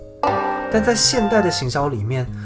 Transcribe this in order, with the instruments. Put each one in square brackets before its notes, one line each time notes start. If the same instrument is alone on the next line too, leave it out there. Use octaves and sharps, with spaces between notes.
[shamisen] G3 D4 [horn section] C4 A#4 C5
[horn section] F4 F5 A5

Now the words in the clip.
但在现代的行销里面，